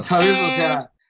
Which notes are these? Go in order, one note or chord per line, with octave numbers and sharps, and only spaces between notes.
C4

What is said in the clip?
¿Sabes? O sea,